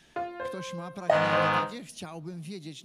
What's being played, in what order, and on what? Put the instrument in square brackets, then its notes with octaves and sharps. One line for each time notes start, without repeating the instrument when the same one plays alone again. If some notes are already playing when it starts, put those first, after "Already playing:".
[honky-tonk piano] F4
C5
[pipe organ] G#2 D#3 B3 [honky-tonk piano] D#5
[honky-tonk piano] C5